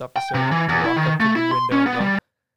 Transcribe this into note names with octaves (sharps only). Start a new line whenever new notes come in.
G5
C3
E3
E2
E4
D#3
A3
E4
C6
C#4
B3
G3